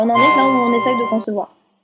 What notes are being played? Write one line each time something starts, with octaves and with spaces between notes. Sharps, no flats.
B2 C6
G3
B2
G3
B2
G3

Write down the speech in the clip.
On en est que là, on essaye de concevoir.